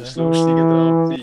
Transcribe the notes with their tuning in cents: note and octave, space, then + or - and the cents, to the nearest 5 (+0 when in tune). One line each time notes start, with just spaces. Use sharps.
E3 -5